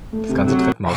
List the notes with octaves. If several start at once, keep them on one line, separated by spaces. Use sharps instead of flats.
A3
C3
C3 F#3